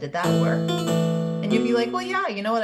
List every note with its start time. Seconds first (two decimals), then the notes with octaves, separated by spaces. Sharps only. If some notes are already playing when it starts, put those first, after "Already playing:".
0.24 A2 E3 E4
0.69 F4
0.78 E4
0.87 A2 E3 D4
1.51 B2